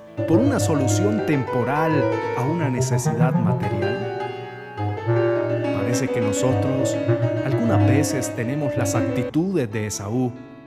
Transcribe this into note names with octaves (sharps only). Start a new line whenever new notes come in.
A2 D4
A2
D#4
G2
D4
G#2
G#2 D#4
F4
F#4
G4
A4
B4
A#4
B4
A2 B4
A#4
A4
A#4
A#2
B2
C3
B2
D#3
E3
F3
B2
A#2 G#4
G4
F#4
G#4
G#2 G#4
G#4
A4
A#2
G4
D#4
D4
C#4
B3
C4
B3
C#4
D4
G#2 D#4
D#4
A2 D4
C#4
A#2 D4
A#2 D#4
D#4
A#2 E4
G#2 D4
C#4
D4
D#4
D#4
D4
D4
A2
G#2 C#4
A2 C4
B3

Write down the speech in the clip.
por una solución temporal a una necesidad material? Parece que nosotros algunas veces tenemos las actitudes de Esaú,